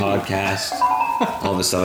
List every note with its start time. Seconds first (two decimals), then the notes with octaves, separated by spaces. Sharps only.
0.72 F#5
0.81 B5
0.91 A5
1.01 A#5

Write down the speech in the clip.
podcast, all this stuff.